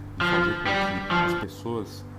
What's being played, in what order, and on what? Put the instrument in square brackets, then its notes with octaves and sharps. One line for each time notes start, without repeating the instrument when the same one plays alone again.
[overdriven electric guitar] F3
G3
F3